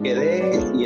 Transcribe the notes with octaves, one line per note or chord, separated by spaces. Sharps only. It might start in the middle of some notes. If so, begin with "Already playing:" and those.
Already playing: G#2 G#3 D4 F4
B4
D5
D3 G#3 B3 F4 C#5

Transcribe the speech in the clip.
quedé y